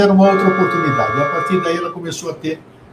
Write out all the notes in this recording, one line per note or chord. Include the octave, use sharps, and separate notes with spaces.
G#4 A4 C#5 F5 D6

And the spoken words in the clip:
era uma outra oportunidade. E a partir daí ela começou a ter